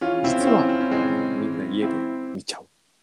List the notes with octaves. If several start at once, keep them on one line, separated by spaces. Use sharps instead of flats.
E3 C#4 F4
C4 E4
C#4
E3 C4 E4
C4
C#4
E3 G#3 C4
E3
E3 C4 E4